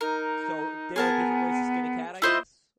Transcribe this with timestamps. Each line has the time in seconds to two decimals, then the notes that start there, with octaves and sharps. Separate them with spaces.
0.01 D#4 A#4
0.96 B3 G#4 A#4 A5
2.22 E4 F4 C5 D#5